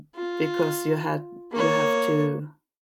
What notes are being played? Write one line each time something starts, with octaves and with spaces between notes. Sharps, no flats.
F4
A#3 C#5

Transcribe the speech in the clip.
because you had you have to